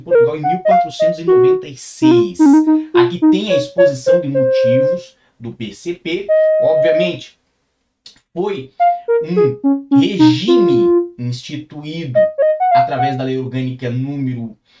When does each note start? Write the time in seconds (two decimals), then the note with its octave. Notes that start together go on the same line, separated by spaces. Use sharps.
0.11 C5
0.15 A#4
0.43 F#5
0.65 D#5
0.71 F5
0.99 D#5
1.27 F#4
2.02 D#4
2.11 F4
2.39 D#4
2.46 C#4
2.53 D#4
2.67 D#4
2.94 F4
3.22 D#4
3.50 C#5
3.78 C#5
4.06 C5
4.34 C5
6.28 D#5
8.80 F5
9.08 A#4
9.36 G#4
9.64 C#4
9.91 C#4
10.19 D#4
10.48 F4
12.15 D#5
12.38 C#5
12.42 D#5
12.60 F#5
12.71 F5
12.98 F#5